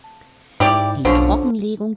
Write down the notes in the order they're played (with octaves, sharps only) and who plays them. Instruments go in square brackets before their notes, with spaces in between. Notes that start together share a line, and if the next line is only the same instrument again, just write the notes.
[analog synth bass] G#2 [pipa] E4 G4 D5
[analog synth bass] B1 [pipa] D3 F3 C#4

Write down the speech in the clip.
Die Trockenlegung